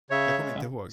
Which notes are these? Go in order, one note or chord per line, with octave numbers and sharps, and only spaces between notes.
C#3 C#5 E5
G#3